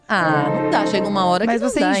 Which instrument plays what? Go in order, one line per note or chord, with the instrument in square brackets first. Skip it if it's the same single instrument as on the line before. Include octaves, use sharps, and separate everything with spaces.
[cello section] C#3 F3 G#3 D#4 A4 C5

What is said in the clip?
Ah, não dá. Chega uma hora Mas que não você dá.